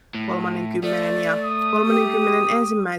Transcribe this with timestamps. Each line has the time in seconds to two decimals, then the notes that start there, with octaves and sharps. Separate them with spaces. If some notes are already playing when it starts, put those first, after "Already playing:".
0.15 A2
0.84 A3 D5
1.43 D#6
1.85 G4